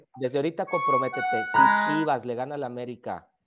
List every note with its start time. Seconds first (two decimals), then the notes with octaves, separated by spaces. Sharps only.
0.68 C#6
1.14 F#5
1.54 G#3 A#5 B5 F#6